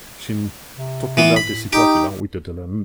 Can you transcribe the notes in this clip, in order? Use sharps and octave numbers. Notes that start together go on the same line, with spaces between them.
C3
E3 B3
A2 B5
D#4 G4 G5